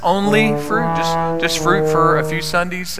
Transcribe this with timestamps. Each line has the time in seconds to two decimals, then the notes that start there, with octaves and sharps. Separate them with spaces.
0.24 D3
0.69 E3
1.56 D#3